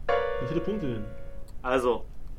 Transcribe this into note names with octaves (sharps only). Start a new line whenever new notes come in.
A#4 B4 C#5 D5 F5 C#6